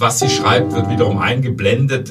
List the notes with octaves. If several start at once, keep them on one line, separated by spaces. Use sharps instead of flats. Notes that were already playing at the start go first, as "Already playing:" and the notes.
D#3 G4
G2
D#3
G2
D#3
G2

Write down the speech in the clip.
was sie schreibt, wird wiederum eingeblendet